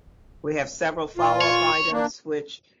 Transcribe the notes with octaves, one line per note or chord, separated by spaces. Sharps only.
A#2 F4
C#5
A#3 D4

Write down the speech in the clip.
We have several follow-up items which